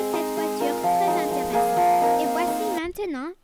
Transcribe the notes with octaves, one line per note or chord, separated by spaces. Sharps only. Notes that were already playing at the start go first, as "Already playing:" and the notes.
Already playing: G#3 C4 G#4
D#4 C5 D#5
G#3
F4 A#4
F3
G#3 D#4
F3
A#3 G#4
F3
C4 D#4 A#4
A#3
D#4 C5